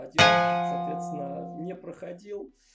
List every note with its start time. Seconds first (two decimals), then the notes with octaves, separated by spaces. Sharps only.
0.18 F3 F#5 G#5